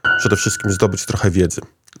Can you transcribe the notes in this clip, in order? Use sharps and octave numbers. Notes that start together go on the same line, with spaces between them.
F6 F#6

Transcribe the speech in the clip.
przede wszystkim zdobyć trochę wiedzy.